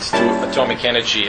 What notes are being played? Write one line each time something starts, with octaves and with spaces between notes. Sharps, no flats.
G3 A#3 C#4 E4 F4 A#4 A5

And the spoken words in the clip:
to atomic energy,